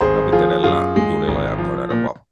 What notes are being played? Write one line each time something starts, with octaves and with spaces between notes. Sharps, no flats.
G#1 G#4 C5
F3 F4 G#4
F#2 F4 G#4
G#3
G#1
F3
A#2